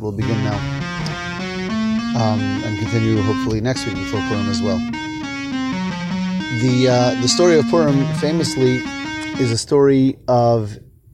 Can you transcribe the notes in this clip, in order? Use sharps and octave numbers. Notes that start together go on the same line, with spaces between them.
C3
C#3
F3
D#3
F3
F#3
A3
A#3
A#3
C4
D#4
C#4
C4
C#4
C#4
C4
A#3
D#4
C#4
C4
F#3
F3
F#3
D#4
C#4
C#4
C4
A#3
D#3
F3
D#4
D#4
C#4
D#4
C#4